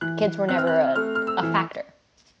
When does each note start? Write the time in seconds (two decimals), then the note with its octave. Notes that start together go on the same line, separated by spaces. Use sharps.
0.01 E3 F#6
0.49 C4 F#6
0.58 F6
0.67 F#6
0.96 A3 F6
1.15 F6
1.27 E6
1.43 E3